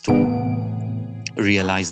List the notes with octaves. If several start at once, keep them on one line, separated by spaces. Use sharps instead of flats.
A2 C3 E3 B3 D7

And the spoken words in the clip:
to realize